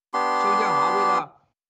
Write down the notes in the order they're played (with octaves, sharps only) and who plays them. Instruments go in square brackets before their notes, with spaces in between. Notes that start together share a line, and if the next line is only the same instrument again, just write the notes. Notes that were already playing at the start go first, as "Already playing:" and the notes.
[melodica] B3 D4 G4 C6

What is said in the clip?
肖建华为了